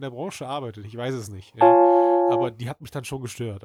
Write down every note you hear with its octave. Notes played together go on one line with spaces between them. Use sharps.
F4 C#5 F5 G#5 A5